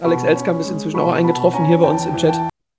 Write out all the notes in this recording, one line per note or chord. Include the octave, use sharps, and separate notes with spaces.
B2 B5 C#6
C#4
G#3
B2 B5 C#6
B2 A5 B5
C#4 G#5 A#5
E2 G5 A5
E3
G5 A5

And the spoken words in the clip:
Alex Elskamp ist inzwischen auch eingetroffen hier bei uns im Chat.